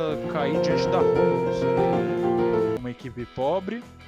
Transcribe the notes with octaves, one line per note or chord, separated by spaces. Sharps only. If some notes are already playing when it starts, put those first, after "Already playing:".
Already playing: C5
A#2
F3
A#2 A#4
F3 C5
C3 A#4
C5
F3 A#4
C3 A4
F3 A#4
C3 A#4
F3 C5
C3 A#4
F3 G4
A#2 F4
F3
A#2 G4
F3 A#4
A2 A4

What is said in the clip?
cair diante da Runcos, que é uma equipe pobre,